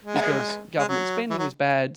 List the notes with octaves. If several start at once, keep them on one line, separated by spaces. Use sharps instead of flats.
G#3
G#3
F#3
E3
F#3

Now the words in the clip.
because government spending is bad,